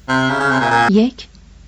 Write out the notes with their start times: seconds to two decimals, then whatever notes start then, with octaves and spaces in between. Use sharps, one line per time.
0.09 C3
0.29 C#3
0.40 C#3
0.51 C3
0.60 A#2
0.71 A#2